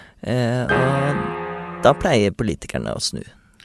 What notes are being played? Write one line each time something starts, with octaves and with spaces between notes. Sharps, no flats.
E2 F3 G#4 G6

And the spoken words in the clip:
Eh, og da pleier politikerne å snu.